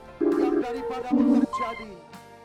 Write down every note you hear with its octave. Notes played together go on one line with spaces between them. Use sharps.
D4 E4 F4 G4 G#4
A#4
A#3 B3 C#4 D4
C6